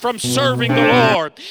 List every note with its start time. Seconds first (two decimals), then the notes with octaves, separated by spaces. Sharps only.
0.24 B2
0.69 C3 D4
0.92 B2